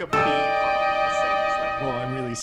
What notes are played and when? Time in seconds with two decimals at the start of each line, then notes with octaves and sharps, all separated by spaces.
0.13 A4 D5 D#5 G5